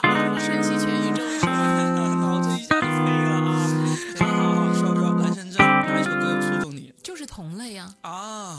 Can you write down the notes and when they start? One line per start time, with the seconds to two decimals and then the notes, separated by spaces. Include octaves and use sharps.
0.04 D3 G#3 B3 F4
0.15 D#4
0.37 D#4
1.43 F3 C4
2.71 D#4
2.82 D#3 B3 F4
4.21 F3 G#3 B3
5.59 D3 G3 C4 G4
5.83 D#4
6.06 F4